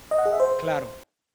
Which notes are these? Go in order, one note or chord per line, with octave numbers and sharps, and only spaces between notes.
D#5
F#5
G#4
E5
C5